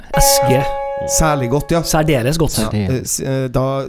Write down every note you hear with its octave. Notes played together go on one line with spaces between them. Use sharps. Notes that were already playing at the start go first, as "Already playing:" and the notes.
C#5 G#5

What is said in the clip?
SG. Særlig godt, ja. Særdeles godt. Ja, Da